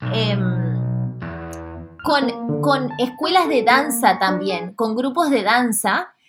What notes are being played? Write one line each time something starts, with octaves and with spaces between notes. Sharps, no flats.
B1
E2
F6
A#3
D3
A5
F#4
A4
A#3
C#6
D4
G#4